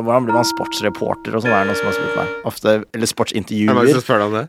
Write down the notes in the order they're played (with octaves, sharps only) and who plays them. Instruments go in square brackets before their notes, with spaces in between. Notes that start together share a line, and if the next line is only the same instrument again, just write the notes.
[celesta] E4 A#5 F6
[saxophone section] C#4 D4 A#4 [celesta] G#6 A6 D#7